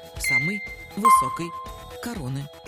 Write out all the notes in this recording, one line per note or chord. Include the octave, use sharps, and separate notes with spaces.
C7
C6